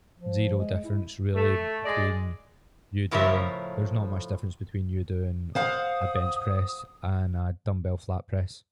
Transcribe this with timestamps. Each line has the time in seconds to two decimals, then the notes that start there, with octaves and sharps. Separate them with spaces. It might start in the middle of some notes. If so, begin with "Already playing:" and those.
0.19 F3
0.58 G#3
0.85 E4
1.34 A3
1.85 G#3 D5
3.11 A2 C#3 F3 A#4 C#5 E5
5.55 C5 F5 F#5 D#6